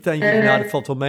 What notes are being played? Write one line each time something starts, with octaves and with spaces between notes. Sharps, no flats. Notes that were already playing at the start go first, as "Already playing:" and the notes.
G#3
A3
G#3